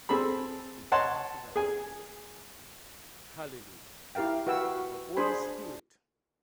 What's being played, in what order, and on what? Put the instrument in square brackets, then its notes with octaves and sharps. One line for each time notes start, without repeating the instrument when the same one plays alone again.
[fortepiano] C4 G#4 A4 B5
C#5 D#5 F#5 A5 C6
G#4 G#5
[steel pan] E4 G4 A#4 F5 G5
F#4 B4 F5 G5 E6
D4 G#4 C5 G#5 B5